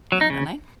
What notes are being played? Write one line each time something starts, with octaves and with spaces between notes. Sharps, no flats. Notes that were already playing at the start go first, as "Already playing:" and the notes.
F#3
D#4
C#3